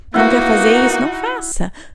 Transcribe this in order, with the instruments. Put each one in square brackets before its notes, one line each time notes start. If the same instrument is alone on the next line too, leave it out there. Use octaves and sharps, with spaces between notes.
[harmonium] A#3 B3 [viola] D#4 F#4 [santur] E4 F#5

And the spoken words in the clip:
Não quer fazer isso? Não faça.